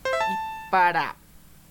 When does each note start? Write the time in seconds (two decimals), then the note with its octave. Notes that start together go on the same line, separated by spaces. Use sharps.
0.05 C5
0.13 E5
0.21 A5